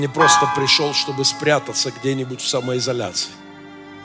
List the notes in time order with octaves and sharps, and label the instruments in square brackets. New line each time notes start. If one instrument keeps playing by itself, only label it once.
[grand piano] G#5 B5 C6 D6 G6 G#6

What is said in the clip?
не просто пришел, чтобы спрятаться где-нибудь в самоизоляции.